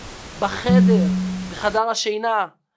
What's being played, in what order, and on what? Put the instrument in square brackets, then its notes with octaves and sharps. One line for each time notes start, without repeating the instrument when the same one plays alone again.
[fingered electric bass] F#3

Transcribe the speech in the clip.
בחדר, בחדר השינה,